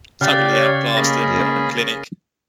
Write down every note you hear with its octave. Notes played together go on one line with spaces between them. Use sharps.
C#3 G4 D5 F5 F#5 F6 A6
C#5
B2 G#3 A#3 C#4 G#4 B5 A#6